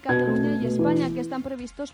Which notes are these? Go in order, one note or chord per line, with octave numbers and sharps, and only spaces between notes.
B2 G#6
A3
A3
B2
E3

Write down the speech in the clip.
Catalunya i Espanya que estan previstos